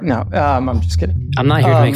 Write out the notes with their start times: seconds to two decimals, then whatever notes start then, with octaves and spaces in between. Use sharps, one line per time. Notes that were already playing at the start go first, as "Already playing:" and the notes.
0.08 G2
0.27 F#2
0.46 F2
0.65 E2
0.78 F2
0.91 E2
1.03 F2
1.15 B2
1.28 C#3
1.35 B2
1.40 A#2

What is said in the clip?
no. Um, I'm just kidding. i'm not here to make